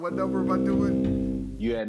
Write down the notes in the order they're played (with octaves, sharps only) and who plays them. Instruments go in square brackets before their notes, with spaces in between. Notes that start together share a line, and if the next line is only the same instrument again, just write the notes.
[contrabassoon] C2
[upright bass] A1 F2
G1 C#4